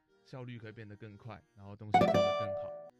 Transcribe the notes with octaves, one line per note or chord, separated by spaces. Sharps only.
F#5
D5
E5
D5